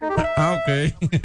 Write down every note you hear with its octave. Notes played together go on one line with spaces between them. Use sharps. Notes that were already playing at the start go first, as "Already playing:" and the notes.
D#4
G4
D#4
E5